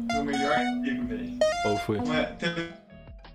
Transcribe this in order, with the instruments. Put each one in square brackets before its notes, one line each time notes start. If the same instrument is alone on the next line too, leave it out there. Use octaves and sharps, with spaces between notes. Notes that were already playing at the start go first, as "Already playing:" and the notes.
Already playing: [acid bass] A#3
[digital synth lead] F5
F#5
[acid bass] B3
[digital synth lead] D#5
F5
[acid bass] B3